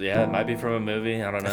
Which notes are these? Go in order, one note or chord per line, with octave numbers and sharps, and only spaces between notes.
A2 E3 A#3 E4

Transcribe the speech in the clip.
Yeah, it might be from a movie. I don't know.